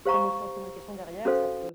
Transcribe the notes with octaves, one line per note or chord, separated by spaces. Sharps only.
G4 C5 F5 A#5 C#6
C#4 F#4 A4 C5 F5